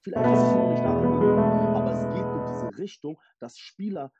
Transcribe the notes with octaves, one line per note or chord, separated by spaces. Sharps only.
B2 A3
B3
A3
B2
E2
B3
B2 G#3
A3